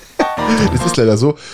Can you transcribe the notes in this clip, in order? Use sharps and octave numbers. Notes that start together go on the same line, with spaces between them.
D#5 F#5 G5 A5 C#6
D#1 D#2 D#3 D5 A#5 B5
A5
F3 A#3 C5 C6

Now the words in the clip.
das ist leider so.